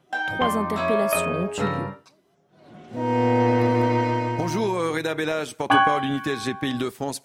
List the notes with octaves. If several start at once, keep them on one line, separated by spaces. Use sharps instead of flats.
D#4 G5
F2 G3 D5 C6
C#4 E4
F2 G#4 D#5
G2 C#3 G3 A#4 E6
A#2 B3 D#4
G5 C#6 F#6 G#6 F#7